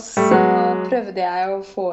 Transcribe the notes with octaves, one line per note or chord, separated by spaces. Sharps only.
G3 A3
F#3 G#3